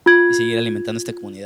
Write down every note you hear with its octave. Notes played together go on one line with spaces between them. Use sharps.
F4 G#6